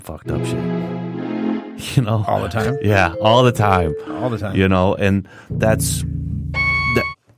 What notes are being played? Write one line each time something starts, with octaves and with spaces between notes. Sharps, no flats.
B2 F3 E4 G#4
A3 C4 D#4 F4 G#4
F5
A4
E4
C5
A4
D#4
A1 D#2 C#3
C#6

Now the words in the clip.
fucked up shit? You know? all the time, Yeah, all the time. all the time. You know, and that's that